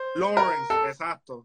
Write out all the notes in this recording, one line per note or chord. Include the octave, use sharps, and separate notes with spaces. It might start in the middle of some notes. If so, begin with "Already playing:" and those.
Already playing: C5
A#4
A4